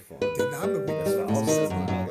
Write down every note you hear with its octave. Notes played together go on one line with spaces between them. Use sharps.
B4
B4
G3
D#3
G3
A2
D#3
F#2
F#2